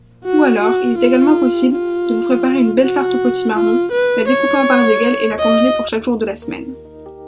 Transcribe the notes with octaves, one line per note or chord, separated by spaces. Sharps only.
F#4
F#4
F4
F4
F#4
F4
B4
C#5
D#5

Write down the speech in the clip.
Ou alors, il est également possible de vous préparer une belle tarte au potimarron, la découper en parts égales et la congeler pour chaque jour de la semaine.